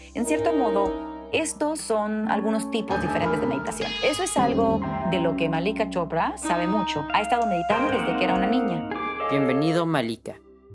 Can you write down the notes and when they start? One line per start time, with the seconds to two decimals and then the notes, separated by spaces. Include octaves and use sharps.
0.19 C#4 D#4 E4 A#4
2.23 A3 C#4
2.89 D#1 D2 A2 D#4 G#5 G6
3.08 E5
3.22 A#4 B5 F6
3.82 G#4
4.36 F2 D#3 G3 A3 C4 C#4
4.82 E5 G5 A#5 C6
5.10 F#3 C#4 E5
6.42 D#4
7.10 F5
7.70 G#3 A#4 C5 G5
7.92 A#3 C4 D#4 F5 F#5
8.91 G#4 D6
9.20 A4 C#5 D#5 F5